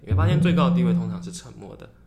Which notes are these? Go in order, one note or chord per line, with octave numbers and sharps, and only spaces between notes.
F#2
G#2
D3
F3